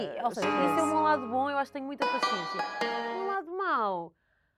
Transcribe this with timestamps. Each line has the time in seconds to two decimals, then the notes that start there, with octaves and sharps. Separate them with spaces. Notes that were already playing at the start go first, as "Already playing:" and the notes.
0.42 G2 G#4
2.02 B4
2.23 G4
2.59 G#5
2.81 A#3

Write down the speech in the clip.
ou seja, isso é um lado bom, eu acho que tenho muita paciência. Um lado mau,